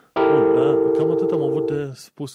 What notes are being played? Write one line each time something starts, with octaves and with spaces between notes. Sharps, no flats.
E4 G4 A4 A#4